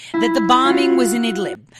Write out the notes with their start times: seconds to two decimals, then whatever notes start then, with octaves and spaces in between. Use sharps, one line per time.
0.14 E4
0.65 F4 F#4